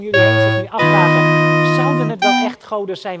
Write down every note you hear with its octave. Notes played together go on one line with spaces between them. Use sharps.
A2 C#5
D#3 B3 F4 B4 D#5
B3 G5